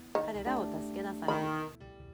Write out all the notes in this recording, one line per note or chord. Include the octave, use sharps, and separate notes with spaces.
D#3
A3 D4 G4
D#3 B5